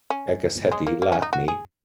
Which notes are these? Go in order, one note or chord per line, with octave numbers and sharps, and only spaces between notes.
C#4
G#3
A#3
A#3
C#4
D#4
F#4
G#4